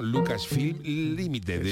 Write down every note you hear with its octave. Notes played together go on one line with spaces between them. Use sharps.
F3 A#4 A#5
D3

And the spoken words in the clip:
Lucasfilm Limited.